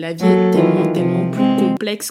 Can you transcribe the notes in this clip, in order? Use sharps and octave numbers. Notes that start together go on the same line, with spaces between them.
F#3 A#3 A4
D#3 E3 F4
C3 F3
G#3 C4